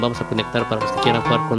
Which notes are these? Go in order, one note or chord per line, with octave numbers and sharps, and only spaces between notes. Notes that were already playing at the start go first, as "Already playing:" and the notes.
Already playing: F3
E2
B2
B2
F#2 C5
G4
D#3 G#4
A4
D#3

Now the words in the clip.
vamos a conectar para los que quieran jugar con